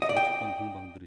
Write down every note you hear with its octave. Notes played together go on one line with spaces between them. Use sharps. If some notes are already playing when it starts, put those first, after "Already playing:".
D#5
D5
G5